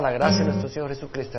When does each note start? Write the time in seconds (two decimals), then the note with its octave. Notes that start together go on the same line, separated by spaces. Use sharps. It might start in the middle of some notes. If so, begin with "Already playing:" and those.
0.21 F#3
0.24 G3
0.27 G#2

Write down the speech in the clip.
la gracia de nuestro Señor Jesucristo,